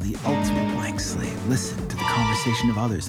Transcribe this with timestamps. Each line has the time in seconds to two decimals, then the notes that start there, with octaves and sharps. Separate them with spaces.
0.22 G#3 A#3 D4 D#4
1.03 F#2 A3
1.98 A#4 A5 B5 D6